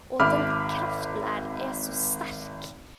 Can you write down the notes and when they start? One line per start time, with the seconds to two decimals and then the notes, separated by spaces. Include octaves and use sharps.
0.20 G#1 E5 B5 D6 F6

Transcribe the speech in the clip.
Og den kraften der er så sterk.